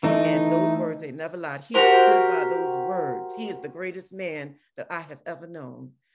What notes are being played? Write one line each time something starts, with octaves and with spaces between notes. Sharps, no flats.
E3 A3 D#4
F#4 G4 A#4 C5